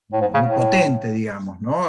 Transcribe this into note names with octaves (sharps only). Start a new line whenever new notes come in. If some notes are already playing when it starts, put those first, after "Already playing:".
A2
G#2
C#3
A2